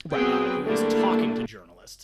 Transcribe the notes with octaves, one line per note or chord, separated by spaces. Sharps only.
F#3 B3 C4 G#4 G5
D3 G3 A3 A#3 D4 E4